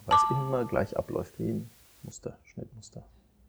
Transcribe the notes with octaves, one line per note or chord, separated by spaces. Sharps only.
A5 D6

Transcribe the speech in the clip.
Weil es immer gleich abläuft wie ein Muster, Schnittmuster.